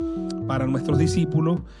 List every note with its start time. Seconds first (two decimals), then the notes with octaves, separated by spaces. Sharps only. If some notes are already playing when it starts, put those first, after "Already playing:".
Already playing: E4
0.16 F#3
0.41 A2
0.67 F#3
0.92 F#2 F#4
1.17 E3